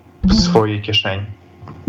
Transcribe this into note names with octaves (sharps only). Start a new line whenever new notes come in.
F#3
A3
F3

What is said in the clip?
w swojej kieszeni.